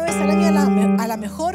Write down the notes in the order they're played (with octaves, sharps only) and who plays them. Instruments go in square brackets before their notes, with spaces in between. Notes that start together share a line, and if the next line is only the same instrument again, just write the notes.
[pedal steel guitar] G3 G#4